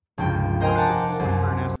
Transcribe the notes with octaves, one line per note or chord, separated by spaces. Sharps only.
F1 C#2 G2 G5
A#4 C5 D#5 G5 G#5 A#5
F#5 A5 A#5 D6 F#6 C7
C2 F#2